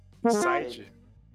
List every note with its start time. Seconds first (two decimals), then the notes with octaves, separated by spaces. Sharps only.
0.24 A#3
0.33 G#3
0.42 F4